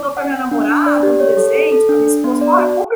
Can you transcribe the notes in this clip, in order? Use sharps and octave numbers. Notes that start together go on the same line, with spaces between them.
F#5
F#5
D4
D4
D5
G4
C#5
A4
A4
A4
D4
D4
B3
D5
F#4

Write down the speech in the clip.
dou para minha namorada, um presente para minha esposa. Fala, ah, compra